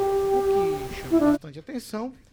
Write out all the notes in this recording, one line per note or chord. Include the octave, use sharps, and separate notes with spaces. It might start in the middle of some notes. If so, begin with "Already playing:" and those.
Already playing: G4
E4
D4